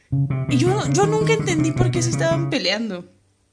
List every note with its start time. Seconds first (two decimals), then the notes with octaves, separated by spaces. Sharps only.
0.12 C#3
0.30 C3
0.49 B2
0.66 C3
0.85 C#3
1.03 D#3
1.21 D#3
1.39 D3
1.49 C#3
1.58 C3
1.76 B2
1.94 B2
2.13 C#3
2.31 C#3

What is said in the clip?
Y yo, yo nunca entendí por qué se estaban peleando.